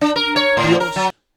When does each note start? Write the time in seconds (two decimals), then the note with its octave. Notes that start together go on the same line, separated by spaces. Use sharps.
0.01 D4
0.16 A#4
0.36 C#5
0.57 A2
0.80 A#4
0.96 F#3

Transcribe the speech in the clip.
Dios